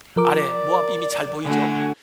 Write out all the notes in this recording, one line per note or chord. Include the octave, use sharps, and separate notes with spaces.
F3 A#4 D6
D5
D3 A3 F#4 G#5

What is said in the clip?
아래 모압 이미 잘 보이죠.